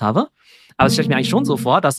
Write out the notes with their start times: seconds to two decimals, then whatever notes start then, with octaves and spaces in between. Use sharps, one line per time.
0.81 C3 F#3 A3 A#3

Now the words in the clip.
habe. Aber es stelle ich mir eigentlich schon so vor, dass